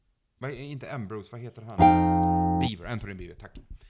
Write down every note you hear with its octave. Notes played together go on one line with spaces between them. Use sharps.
F2 D#4 F5 G5